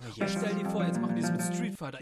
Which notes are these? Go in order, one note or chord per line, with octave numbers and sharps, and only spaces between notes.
F2 G3
F3
F3
F2
F3
A#2
A#2
F3
F3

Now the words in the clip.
Und stell dir vor, jetzt machen die das mit Street Fighter.